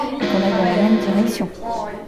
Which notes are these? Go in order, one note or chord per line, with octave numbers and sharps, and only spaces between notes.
F#3 G#3 F4 B4 D#5